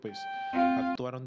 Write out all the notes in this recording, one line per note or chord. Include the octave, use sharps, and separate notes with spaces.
G5
C4 F4 F5